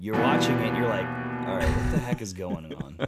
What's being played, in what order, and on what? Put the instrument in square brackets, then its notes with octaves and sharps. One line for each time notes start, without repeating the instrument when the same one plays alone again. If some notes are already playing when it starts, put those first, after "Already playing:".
[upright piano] D#2 B2 E3 G3 B3